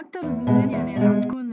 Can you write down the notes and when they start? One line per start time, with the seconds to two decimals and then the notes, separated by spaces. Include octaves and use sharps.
0.23 E2
0.47 B2 G#3
0.73 E2
0.96 B2 G#3